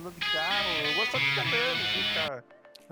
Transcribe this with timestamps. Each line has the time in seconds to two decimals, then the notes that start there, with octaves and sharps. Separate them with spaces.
0.22 G#4
0.51 C#4 D#5
0.85 B3
1.16 C#3
1.47 E3
1.75 G#2 F#5